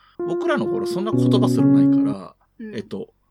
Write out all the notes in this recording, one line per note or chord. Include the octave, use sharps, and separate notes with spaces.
F4
F4
B2 C#4
C#3 C#4